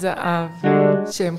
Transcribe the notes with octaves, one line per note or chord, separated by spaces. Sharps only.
A#5
D3 G3 G#3 D4 F#4